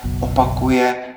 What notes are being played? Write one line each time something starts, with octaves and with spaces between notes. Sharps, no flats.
F#1 B1 B2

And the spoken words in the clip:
opakuje